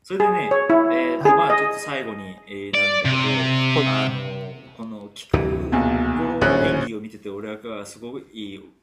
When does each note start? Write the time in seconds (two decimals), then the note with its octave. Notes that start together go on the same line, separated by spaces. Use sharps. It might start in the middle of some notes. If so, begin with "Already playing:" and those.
0.20 G#4
0.51 C#5
0.70 E4
1.25 G#4
1.50 D#5
2.75 D5
3.05 C3
5.33 D2 C3 E3
5.72 B1 E2 A#2
6.41 D1 A#1 C#4 F#6